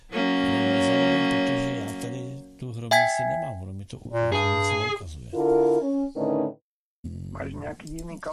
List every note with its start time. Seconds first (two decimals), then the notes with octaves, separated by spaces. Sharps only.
0.12 F#3 A#3 C#4
2.91 E5 G5 G#5 G#6 B6
4.13 A#2
4.32 G2 G#4
5.34 D3 E4 F4 A#4
5.82 C#4
6.16 A2 D3 D#3 C#4 D#4 B4